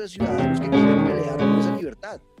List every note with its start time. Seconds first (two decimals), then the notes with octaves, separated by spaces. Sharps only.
0.20 A#2
0.29 B2
0.38 E2 C3
0.61 C#3
0.72 B2 G#3 C#4
0.83 D3
0.97 D#3
1.05 E2 D3
1.39 B2 G#3 C#4